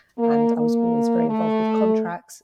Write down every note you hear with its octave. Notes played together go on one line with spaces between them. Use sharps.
A#3
A#3
A3